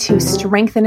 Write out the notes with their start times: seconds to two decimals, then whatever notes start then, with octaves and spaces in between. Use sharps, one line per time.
0.09 E2 C3 E3 F3
0.27 F#3
0.33 G3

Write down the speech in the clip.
to strengthen